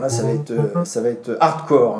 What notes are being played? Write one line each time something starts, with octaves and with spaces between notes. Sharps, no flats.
A#2
C3
D3
D3
F3